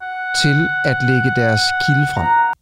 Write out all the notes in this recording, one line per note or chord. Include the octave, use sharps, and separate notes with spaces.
F#5
A#5